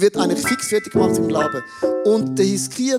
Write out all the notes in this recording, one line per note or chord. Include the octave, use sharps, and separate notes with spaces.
A3 C#4 D4
E6 G6 B6 C#7
F#1 A2 E4 F#4 A4
C6 E6 A6
D#4 F#4 C5
C3